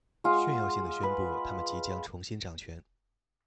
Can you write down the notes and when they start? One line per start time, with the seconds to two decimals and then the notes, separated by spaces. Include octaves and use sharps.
0.24 G#3 F4 F#5
1.03 B4